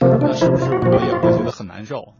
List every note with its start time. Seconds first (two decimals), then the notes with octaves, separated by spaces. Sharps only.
0.01 C3 F3 A#3
0.12 A3
0.21 D4
0.41 C3 F3 E4
0.62 F4
0.72 F#4
0.82 A#2 F3 F#4
0.93 G4
1.02 F#4
1.12 F4
1.23 A#2 F3 E4